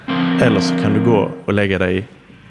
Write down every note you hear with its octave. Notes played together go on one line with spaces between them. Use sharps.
D3 F3 A#3 C4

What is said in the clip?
Eller så kan du gå och lägga dig